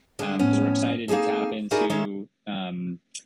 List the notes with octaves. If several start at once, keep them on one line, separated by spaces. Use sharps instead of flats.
D3 G#3 D4
F2 A2 B3 C#4
A#3 C4 D#4 G#4 A4
D#4 E4 F#4 G#4 A#4 D5
D#3 G#3 A3 C#4 E5